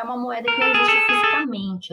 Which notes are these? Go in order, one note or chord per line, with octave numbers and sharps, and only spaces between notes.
A#4
A4
G#4
A4
G#4
A4